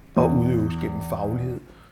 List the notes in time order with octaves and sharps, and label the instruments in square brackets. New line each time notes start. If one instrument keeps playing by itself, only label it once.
[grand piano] E2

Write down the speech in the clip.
at udøves gennem faglighed.